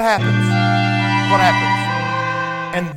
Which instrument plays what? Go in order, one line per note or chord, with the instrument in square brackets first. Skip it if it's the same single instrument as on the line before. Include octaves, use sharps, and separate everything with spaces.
[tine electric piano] A#2 G3 G6 [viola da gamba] D4
[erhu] F5 [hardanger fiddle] G5
[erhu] B5
[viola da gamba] E3 [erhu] C5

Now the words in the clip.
happens. Look what happens. And